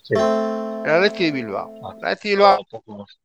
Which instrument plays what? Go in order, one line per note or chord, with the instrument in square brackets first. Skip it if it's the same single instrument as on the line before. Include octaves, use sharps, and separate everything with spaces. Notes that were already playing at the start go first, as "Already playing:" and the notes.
[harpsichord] A3 C4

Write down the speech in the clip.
El Atleti de Bilbao. Ah, el Atleti de Bilbao